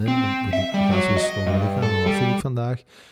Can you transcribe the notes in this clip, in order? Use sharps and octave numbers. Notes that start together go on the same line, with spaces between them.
C4
E5
G3
F#3
D#5
G2
A4
G3